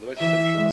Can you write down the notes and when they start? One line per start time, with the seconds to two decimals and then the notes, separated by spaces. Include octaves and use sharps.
0.20 E3 E5
0.55 G#3